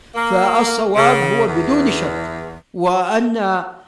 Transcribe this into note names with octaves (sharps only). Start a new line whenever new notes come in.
A#3
C#3
E2